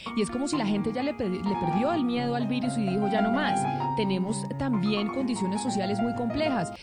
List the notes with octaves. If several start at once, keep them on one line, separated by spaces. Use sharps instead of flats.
A#3 C#6
F4
D#3 C6
A#3
G#4
A#3
F3 A#5
G#5
G5
A#3 G#5
F3
C#3
C4 D#5
C#3 F5
C4 F5
G5
G3
F5
C4 F5
G#5
G5
C#3
G#5
C4 A#5
G3
C#3
C#3
F4 C6
D#6
F4 C#6
C#6
G#3
A#5
G#3
G#5
A#2 G5
F5
A#2
F5
A#2
D#5
G#3
F5